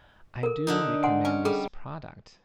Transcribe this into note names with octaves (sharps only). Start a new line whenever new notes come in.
A4 A#4
D3 D4 D#4
F#5 G#5 C6
C#4 G#5
G3 G#4 A4 D6